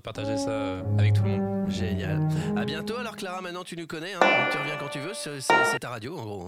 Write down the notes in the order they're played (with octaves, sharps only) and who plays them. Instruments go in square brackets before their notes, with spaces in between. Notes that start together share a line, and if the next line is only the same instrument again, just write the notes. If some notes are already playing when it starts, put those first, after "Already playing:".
[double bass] C#4
G#2
G3
F#2
D#3
G#3
[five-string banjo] D4
A#4